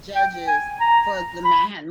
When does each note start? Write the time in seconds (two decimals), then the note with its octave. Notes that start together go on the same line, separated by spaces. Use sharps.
0.15 G5
0.47 G#5
0.80 A#5
1.44 B5